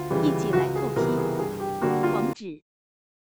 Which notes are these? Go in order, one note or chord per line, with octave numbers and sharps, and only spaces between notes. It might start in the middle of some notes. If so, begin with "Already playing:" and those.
Already playing: D2 F4
C#3 E3 G3
C#2 F#4
G#4
C3 E3 G3 B3 A#4
G#4
G2 G#4
G4
D3 G3 A#3 F#4
F4